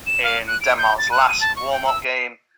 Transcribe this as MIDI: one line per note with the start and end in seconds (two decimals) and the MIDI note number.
0.07 0.23 100
0.24 0.39 77
0.47 0.60 90
0.61 0.73 98
0.78 0.93 91
0.98 1.09 93
1.12 1.23 90
1.28 1.39 99
1.41 1.54 81
1.56 1.70 85
1.72 1.86 79
1.86 1.98 88